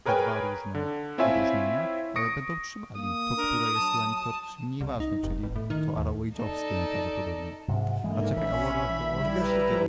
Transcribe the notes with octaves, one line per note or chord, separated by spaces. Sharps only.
G#4 A#4 B4 C#5 G5 G#5
D3
C4 E4 F4 C#5 E5 G#5
C#6 D#6 A#6 C#7 D7
A#3 D#6
D4 A#4
F#3 A5
A5
C2
D#4
F1
A1
A2
D#3
D#2
D#4 A4 D5
G#2 C3 F#3
G#2 D3 E3 G#3 A#3
A#1 C#4 E5 B5
G3 E4
B4 A#5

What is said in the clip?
te dwa różne wyróżnienia, e, będą trzymali to, które jest dla nich teoretycznie mniej ważne, czyli to Arrowwage'owskie najprawdopodobniej. A czekaj, a World of the Worlds kiedy